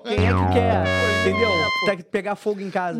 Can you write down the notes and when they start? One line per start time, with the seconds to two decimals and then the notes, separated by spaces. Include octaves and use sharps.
0.18 F#2
0.84 C#5
1.33 C6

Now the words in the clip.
Quem é que quer? Pô, entendeu? quer, pô. Tem que pegar fogo em casa.